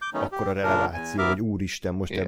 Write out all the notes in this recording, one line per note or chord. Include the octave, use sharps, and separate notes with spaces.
D6 G6
D#3 F#3 A3 B3 C#4 D#4
G4
A#2 C#3 D4 A#4
E2 G#5
D#2 B3 A#4 E5 D6 F6